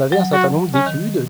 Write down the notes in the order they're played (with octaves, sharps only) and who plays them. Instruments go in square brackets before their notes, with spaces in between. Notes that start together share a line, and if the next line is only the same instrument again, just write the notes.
[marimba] F#3
[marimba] F#3 [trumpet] F#4
[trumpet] C#4
[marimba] D#3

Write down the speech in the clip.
avait un certain nombre d'études,